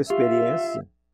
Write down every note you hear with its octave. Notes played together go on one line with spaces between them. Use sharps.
F4 G4 E5